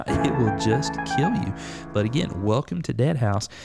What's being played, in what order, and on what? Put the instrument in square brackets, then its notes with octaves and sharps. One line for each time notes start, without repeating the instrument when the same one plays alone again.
[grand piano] C#2 C#3 E3 A3 [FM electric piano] G#5
[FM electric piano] G#5
A5
G5
A5
G#5
A5
G#5
G5
G#5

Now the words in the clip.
it will just kill you. But again, welcome to Dead House.